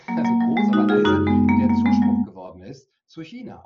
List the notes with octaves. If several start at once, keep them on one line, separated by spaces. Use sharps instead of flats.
F#3 A#3
F#3 A#3
F#3
G#3
D#4 F#4
F4 G#4
F#2 C#3 D#4 F#4
G#3 B3
F#3 A#3
F#3 A#3
G#3 B3
F#3 A#3